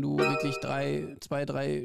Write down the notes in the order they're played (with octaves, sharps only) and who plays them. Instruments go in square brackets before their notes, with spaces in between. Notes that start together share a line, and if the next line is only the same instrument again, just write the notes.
[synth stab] F#4 G4 A#4 D#5 E6 D#7